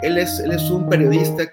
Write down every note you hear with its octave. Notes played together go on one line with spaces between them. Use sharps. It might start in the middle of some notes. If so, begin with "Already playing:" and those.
Already playing: F2 F5
D#4
D#3 D#5
D#3
G#4
A#4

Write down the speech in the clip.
él, es, él es un periodista